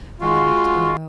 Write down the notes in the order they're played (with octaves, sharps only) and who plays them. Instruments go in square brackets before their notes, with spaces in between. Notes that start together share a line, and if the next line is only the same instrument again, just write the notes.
[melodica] G#3 F#4 [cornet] F4